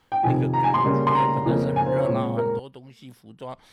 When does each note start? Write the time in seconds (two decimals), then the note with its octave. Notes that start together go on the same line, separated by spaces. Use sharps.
0.12 G5
0.23 F2 C3 D#3 G#5
0.54 A#5
0.64 G#5
0.74 C6
0.84 C#3 G3 A#3 C#4
1.07 C6
1.15 A#5
1.46 F2 C#3 F3 A#3 C#4
1.76 G#5
1.86 C5
1.96 C#5
2.06 A#2 G#3 C4
2.37 A#4